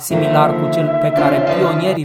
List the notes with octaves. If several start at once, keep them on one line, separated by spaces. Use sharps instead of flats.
D3 D#3 F3 A#3 E5
C#4 D4 F4 C5
C#3 F3 D4 B4